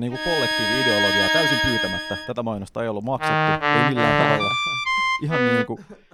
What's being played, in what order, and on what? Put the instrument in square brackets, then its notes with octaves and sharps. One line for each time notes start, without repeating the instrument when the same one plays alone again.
[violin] D#4 G#6
[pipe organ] D#3
D3
D3
D6
C6
B3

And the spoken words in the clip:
niin kuin kollektiivi-ideologiaa täysin pyytämättä. Tätä mainosta ei ollut maksettu, ei millään tavalla. Ihan niin kuin